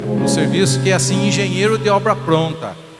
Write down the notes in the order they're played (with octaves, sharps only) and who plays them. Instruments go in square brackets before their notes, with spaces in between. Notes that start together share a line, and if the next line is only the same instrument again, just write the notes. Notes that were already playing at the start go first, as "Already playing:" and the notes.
Already playing: [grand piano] C3 [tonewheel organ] F3 G#3
[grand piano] G3 A#3 C#4
C3
G3 A#3 C#4